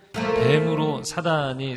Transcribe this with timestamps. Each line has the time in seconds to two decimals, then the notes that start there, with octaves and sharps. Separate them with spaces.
0.14 F3 A3 A#3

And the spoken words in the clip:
뱀으로 사단이